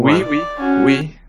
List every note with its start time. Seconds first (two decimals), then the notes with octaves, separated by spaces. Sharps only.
0.20 D5
0.58 C#4 F#4